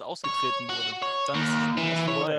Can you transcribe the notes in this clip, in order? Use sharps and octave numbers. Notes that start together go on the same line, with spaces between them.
C#5
F#4
C#5
D#2
E3
C#5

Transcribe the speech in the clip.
Ausgetreten wurde. Dann ist das Spiel erst vorbei.